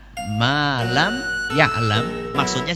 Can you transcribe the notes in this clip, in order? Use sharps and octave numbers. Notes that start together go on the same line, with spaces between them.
F5
A#2 F#3 F#6
A4 E6
A#1 D#3
B1 F#3 E4